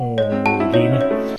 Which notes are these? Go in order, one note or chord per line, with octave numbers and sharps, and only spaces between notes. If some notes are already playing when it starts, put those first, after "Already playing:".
Already playing: F#5
G#3 C#5
C4
F#4 A5
E4
D#4 C#5
C#4
C#5
A3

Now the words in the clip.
og øh, Lena.